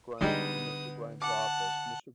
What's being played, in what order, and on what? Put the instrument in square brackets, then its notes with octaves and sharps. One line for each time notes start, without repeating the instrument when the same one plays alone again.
[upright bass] D3 D4 [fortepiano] G3 G#3 D#4 [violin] B3 D#6
[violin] F#5 A5 [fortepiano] D6